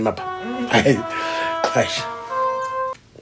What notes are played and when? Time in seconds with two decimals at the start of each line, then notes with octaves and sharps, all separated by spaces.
0.17 F#4
0.97 E4
1.96 A#3
2.30 C5